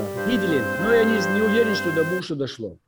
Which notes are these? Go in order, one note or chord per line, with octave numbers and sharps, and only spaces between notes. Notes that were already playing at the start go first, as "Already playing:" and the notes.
Already playing: G3
G2 C5
C4
G2
G3
G2
C4
F3